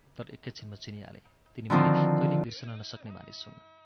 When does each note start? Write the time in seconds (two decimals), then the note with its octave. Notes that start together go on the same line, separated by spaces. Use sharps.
1.70 D3 D#3 F3 C4